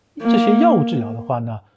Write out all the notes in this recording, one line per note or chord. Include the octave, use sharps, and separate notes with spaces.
A#3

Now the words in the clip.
这些药物治疗的话呢，